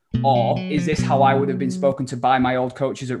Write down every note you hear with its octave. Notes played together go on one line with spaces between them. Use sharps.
B2 A3
G3
F#3
F3
F3
B2 F#3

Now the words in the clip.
Or is this how I would have been spoken to by my old coaches at